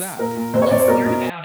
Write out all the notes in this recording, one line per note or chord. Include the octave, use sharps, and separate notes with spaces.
A#2 A#4
A#2
C3 C5
C#5
C3 D5
C5
B2 A#4
B2